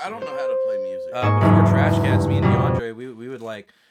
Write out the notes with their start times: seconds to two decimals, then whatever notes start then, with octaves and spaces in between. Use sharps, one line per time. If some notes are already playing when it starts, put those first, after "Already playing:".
0.22 C5
1.22 G#2 A#3 G#4 C#6 E7
1.41 F#1 E2 G#2
2.09 G2
2.42 F2 B2 G3